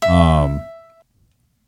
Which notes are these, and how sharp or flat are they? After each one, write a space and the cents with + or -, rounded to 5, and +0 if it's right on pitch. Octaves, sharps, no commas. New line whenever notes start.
E5 +5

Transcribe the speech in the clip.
Um,